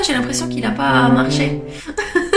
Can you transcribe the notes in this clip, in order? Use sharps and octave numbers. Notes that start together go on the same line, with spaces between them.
B2
C3
D3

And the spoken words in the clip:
j'ai l'impression qu'il n'a pas marché.